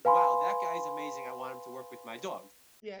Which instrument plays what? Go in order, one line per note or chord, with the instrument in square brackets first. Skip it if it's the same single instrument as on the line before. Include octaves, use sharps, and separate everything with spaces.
[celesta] B4 F5 G#5 B5 C6